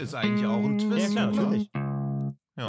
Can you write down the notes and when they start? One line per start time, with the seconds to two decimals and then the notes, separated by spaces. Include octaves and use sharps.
0.23 G#3
1.75 C#2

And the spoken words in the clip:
Ist eigentlich auch ein Twist. Ja, klar, oder? natürlich. Ja.